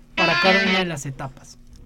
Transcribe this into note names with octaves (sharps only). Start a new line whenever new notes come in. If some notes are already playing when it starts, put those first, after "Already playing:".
E4
F4
A3
F#3